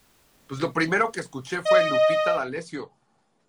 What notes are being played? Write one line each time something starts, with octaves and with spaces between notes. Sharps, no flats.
D#5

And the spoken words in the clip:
Pues lo primero que escuché fue Lupita D'Alessio.